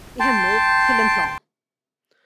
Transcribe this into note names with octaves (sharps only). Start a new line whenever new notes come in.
G5 A5 C6